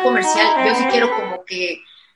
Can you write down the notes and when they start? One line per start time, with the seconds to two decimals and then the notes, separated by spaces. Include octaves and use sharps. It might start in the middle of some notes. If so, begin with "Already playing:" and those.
Already playing: F#4
0.24 D#4
0.35 E4
0.46 D#4
0.56 C4
0.68 B3
0.79 C4
0.90 G4
1.01 B4
1.11 A4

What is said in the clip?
comercial, yo sí quiero como que